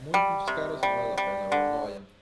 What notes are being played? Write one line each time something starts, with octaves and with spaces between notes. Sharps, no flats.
G3
C3
G3
G3
D3